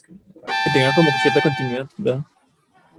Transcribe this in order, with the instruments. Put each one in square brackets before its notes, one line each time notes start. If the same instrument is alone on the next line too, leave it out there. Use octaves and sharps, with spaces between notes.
[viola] G5 A5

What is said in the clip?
que... Que tenga como que cierta continuidad, ¿verdad?